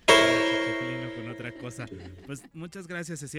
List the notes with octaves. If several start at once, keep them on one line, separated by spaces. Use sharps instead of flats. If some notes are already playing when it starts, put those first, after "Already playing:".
E4 A#4 C5 C#5 E5